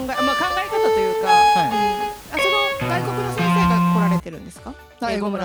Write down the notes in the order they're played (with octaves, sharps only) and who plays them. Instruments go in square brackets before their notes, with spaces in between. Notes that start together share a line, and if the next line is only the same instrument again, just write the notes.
[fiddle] D5
A4
G#5
G#4
[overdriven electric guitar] C#5
B2
F3